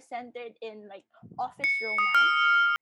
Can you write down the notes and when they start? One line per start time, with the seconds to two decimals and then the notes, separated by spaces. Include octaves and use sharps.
1.64 C#7
1.98 D#6
2.15 F6